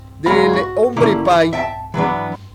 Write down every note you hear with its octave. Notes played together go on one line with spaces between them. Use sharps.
D2 F#3 G#3 F5 B5
F#4
D3 A#3 C#4 E4
E3
E5 G5 A5
E3 F#3 B3 D4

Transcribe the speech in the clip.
del hombre pai.